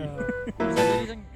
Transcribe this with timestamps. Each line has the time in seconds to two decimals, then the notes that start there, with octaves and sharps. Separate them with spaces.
0.14 B4
0.60 F#3 A#3 E4 E5
0.77 A#2 B4 A5